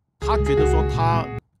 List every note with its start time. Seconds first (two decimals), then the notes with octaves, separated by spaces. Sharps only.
0.22 C#2 G#4
0.39 C#3 G#3
0.46 G#4
0.57 C#2 F#4
0.75 C#3 G#3
0.93 A#2
1.12 G#3 C4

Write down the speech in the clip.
他觉得说他